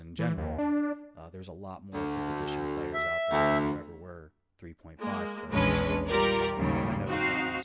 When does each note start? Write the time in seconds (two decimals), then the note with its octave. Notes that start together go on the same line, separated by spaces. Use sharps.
0.19 E3
0.38 D#2
0.58 D4
1.93 D2
2.94 E5
3.31 D2
4.99 G#3 A#3
5.50 A#1 E2 G#3 C#4 D4 B4
6.07 G3 F4 G4 A#4 D5
6.57 A1 D#2 G#2 C#3 F#3 G3
7.07 C4 D#4 F#4 F5 C7